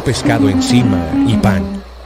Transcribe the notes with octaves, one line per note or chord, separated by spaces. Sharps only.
D4
C#4
C4
B3
C4
C#4
G#3
G3